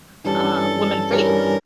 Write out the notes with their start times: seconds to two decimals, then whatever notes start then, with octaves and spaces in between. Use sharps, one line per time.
0.24 G2 E3 G3 C#4 A4
1.11 G2 E3 G3 C#4 A#4